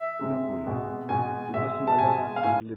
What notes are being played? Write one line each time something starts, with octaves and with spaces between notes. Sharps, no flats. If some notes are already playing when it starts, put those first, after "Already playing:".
Already playing: E5
C3 G#3
B2 G#3
B2 G#3 G#5
B2 G#3 E5
A5
B2 G#3 G#5
F5
A2 G#5